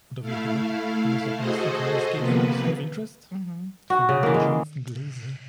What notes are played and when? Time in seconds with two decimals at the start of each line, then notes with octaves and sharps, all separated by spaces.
0.21 A3 E4 F5
1.37 F#4 G#4 A4 C5 D#5
2.15 C3 F3 A#3 B3 B4
3.90 F#4
4.09 C#3
4.23 E3 A#3
4.34 G#3